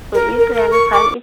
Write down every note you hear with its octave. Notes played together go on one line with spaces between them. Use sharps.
A#4
A#4
A#4
C#6
D6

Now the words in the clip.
få et eller andet frem i